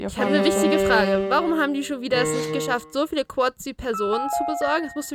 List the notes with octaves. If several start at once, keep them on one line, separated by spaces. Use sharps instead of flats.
G3
D#3
E6
G#5
F5
A#6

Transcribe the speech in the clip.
ihr Ich habe fahren eine musste. wichtige Frage. Warum haben die schon wieder es nicht geschafft, so viele Quads wie Personen zu besorgen? Es musste